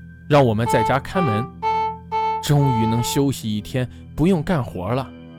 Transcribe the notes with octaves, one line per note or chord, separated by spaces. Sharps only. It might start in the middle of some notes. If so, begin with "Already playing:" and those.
A4
G4
A4
A4
A4